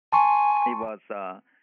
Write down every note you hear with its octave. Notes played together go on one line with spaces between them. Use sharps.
G#5 A5 C6 C#6